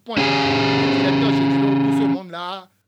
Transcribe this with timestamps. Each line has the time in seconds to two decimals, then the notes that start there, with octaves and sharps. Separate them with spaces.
0.17 C#4 G4 G#4 G5 G#5